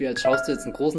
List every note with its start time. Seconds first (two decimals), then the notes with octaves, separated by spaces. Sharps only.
0.16 G#6
0.25 E5
0.33 F6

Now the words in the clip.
wie als schaust du jetzt einen großen